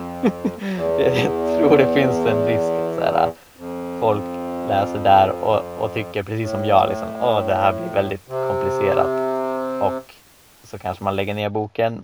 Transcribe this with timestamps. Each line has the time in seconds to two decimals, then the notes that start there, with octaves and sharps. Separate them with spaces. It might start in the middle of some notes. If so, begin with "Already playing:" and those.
Already playing: F2
0.74 E2
3.57 F2
6.40 A2
8.28 C3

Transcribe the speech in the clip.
Mm. För jag, jag tror det finns en risk att så här, folk läser där och, och tycker precis som jag, liksom, åh det här blir väldigt komplicerat och så kanske man lägger ner boken.